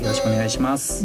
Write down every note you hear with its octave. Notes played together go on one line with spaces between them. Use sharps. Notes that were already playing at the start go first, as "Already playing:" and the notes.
C4 C#4 C#5